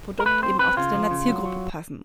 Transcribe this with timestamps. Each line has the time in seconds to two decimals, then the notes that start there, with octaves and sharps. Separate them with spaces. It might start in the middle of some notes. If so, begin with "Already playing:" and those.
0.19 A#4
0.26 A3 B4
0.42 C4 C5
0.59 C4 B4
0.77 C#3 F4
0.93 F3
1.11 C#3
1.28 F#3
1.45 F#3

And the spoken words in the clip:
Produkt eben auch zu deiner Zielgruppe passen